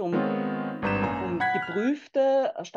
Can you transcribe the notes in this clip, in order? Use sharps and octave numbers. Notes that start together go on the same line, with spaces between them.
D#3 G#3 B3 C4 F4 C#5
G#1 G2 B4 A#5 G6 E7
F#2 A#2 G#5 A#5
F#5 B5 F#6 G#6 B6
F6